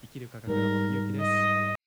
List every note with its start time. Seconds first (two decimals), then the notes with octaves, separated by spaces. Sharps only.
0.47 G#2 G3 A#4
1.19 D#5